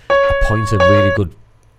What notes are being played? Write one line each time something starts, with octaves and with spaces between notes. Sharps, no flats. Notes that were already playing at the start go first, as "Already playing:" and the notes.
C#5
C#5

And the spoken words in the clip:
a point's a really good